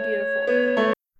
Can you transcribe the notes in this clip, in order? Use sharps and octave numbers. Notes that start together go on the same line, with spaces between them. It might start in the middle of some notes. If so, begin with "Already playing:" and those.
Already playing: A3 C#5
B3
A3